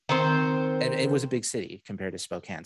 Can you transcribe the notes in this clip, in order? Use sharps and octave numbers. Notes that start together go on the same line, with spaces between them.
D#3 C4 C5